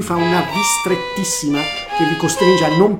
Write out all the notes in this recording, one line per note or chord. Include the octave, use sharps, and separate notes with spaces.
E4 G#4
A#5 D6
B4
D5 F5
G#4 G#5
C5 B5